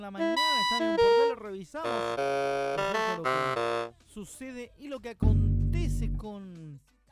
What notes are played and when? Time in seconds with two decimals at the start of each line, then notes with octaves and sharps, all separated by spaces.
0.19 E4
0.36 B5
0.80 E4
0.98 A#4
1.84 A#2
2.17 C#3
2.78 G3
2.94 A3
3.25 C3
3.56 A#2
5.22 F#1 D3